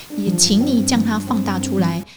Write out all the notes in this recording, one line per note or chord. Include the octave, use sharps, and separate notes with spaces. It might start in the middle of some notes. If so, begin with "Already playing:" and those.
D4
F3
G2
C4
G2
F3
G2
C4
G2
C4
F3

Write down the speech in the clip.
也请你将它放大出来。